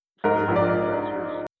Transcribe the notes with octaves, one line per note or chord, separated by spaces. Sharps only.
G#2 A#4
A#1
D5